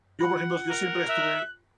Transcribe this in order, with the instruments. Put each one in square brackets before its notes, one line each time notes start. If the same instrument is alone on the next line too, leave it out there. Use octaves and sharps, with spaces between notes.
[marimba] F4 B5 A#6 [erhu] F#5
[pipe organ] A#4
[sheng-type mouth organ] E5 [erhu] F#6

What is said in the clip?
yo por ejemplo, yo siempre estuve,